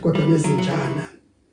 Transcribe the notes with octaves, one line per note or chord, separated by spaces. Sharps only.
G3
F#3
F#3
E3
D#3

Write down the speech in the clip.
kodwa nezinjana